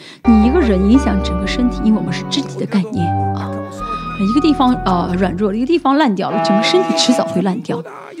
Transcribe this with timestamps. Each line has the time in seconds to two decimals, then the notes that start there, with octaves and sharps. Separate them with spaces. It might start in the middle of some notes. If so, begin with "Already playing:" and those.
0.25 C#2 A#3 G4 C#5
0.94 B2 G3 A#3 D4
1.43 G1 F#3 C#4 F#4
2.07 C#3 B3
2.95 G2 G5
3.44 C#5
3.80 E1 D#6
4.36 F#4
4.76 F1
6.31 E3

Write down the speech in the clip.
你一个人影响整个身体，因为我们是肢体的概念啊。一个地方啊软弱了，一个地方烂掉了，整个身体迟早会烂掉。